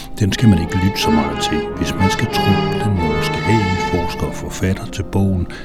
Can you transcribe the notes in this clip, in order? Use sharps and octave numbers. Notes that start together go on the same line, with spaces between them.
D2 D3 F3 G#4
A4
E2 C3 E3 G#3 A4
G#4
F2 C#3 E3 G#3
A4
G2 D#3 G3 G#4
D#2 D#3 G#3 A4
C#2 B2 F#3
F#2 D3 F#3